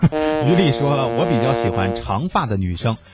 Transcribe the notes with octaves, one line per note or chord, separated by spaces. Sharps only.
D#3
A#2
A#2